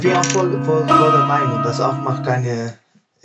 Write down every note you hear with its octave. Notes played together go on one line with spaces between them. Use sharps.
C#3 B3
D#4 E4 D#6